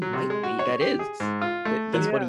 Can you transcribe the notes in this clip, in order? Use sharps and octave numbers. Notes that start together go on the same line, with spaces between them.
F#3
C3
G#3
F#4
C#5
G4
G#4
G#2
F4
A3
F#3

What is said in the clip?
might be. that is that, that's what